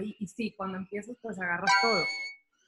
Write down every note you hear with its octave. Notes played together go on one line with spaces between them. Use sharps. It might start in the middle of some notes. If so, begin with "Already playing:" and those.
G5 B5 F6 C#7